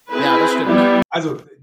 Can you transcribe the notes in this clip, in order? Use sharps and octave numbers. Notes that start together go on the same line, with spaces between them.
C4 E4 G#4 B4
G3 B3 E4